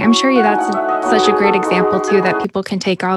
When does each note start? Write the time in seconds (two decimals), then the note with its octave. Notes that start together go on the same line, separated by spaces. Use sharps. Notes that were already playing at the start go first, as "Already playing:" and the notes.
Already playing: F#3 C#4 E4
0.36 F#5
0.44 A3 D#4 G#5
0.58 F#5
0.74 E5
0.89 D#5
1.03 F#3 B3 D#4 F#4
1.23 G#4
1.43 A4
1.63 G#3 D#4 F#4
1.78 G#4
1.93 F#4
2.07 G#4
2.23 A3 C#4 E4 B4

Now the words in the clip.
I'm sure you that's a, such a great example too that people can take all